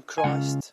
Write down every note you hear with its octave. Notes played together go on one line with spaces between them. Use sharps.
G#5
C#3 G#3 C#4 F4 F#5